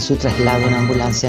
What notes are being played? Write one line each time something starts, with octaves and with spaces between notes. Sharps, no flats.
A1 G2 A#2 G3 D#5 C7